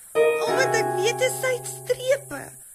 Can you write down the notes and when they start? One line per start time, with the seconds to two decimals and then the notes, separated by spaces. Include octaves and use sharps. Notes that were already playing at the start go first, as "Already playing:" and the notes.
0.15 A#4 D#5
0.47 C3 F#4 G#4